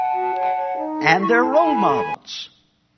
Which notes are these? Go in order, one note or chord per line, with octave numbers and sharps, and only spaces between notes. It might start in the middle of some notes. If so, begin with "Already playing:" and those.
Already playing: F#5 A5
F#4
C#5
C#5
D#4
A4
E4 C#6
B5
A4 A5
G#5 B5
E4
A4